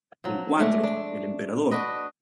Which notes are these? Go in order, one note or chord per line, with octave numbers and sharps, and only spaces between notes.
F3 F#3
G#3 A3 D4
D4
D4 F#4 B4 D#5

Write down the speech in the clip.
un 4, el emperador,